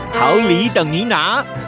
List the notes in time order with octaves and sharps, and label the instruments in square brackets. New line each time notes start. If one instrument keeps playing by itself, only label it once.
[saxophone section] A#3